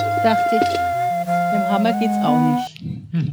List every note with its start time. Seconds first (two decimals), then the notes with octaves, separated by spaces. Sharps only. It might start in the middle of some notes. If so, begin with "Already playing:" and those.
Already playing: G#2 F5
0.59 F#2
0.76 F2
0.93 B2
1.10 F3
1.26 F3 F5
1.53 F3
1.60 F#3
1.86 F5
1.93 G#3 F#5
2.26 B3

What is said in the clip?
dachte ich, mit dem Hammer geht's auch nicht.